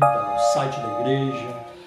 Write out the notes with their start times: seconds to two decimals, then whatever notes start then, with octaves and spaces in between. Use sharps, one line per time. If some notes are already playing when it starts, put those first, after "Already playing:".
0.02 D5 F5 G#5 D#6